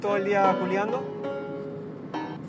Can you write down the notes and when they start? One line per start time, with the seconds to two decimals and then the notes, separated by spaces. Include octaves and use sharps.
0.07 B3 C#4
0.44 G3 B3 C#4 F#4 B4
0.88 F#3 G#4
1.24 C#4 G#4
2.14 B3 D#4 G4 A5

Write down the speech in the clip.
todo el día culeando?